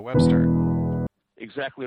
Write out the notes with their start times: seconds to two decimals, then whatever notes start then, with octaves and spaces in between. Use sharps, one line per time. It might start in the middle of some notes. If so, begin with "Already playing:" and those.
0.14 E1 E2 E3 B4